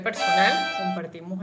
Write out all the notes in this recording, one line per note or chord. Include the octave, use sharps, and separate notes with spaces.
E5 G5